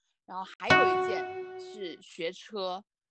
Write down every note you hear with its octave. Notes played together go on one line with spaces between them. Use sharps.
F#4